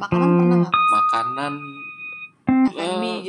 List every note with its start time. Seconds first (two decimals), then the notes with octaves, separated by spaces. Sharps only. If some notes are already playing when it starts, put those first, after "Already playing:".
0.12 F3
0.74 D#6
2.49 C4